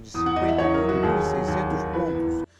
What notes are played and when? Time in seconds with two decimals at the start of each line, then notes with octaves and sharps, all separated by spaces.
0.14 E2 D#6
0.26 F#5
0.36 E2 D#5
0.48 E5
0.58 E2 C#5
0.74 A#4
0.81 F#3
0.89 F#4
1.03 D#2 G#4
1.26 F#3
1.48 D#2
1.71 D#3
1.93 E3 B4
2.15 E2